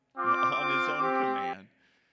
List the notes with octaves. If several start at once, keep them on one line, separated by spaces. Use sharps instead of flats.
C4 F4 D6
C4 F4
C4 G4